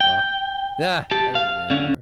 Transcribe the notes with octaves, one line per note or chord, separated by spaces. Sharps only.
G5
G4 A5
F5
D3 C#4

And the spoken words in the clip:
Oh, nah, I don't get mad anymore.